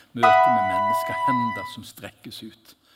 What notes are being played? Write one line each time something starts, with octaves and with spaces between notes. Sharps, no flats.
E5 F#5 B5 D#6